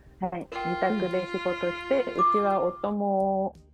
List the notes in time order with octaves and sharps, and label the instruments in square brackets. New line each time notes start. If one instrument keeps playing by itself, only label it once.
[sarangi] F4 [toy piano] A#4 G5
[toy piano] D6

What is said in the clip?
はい、自宅で仕事して、うん、うちは夫も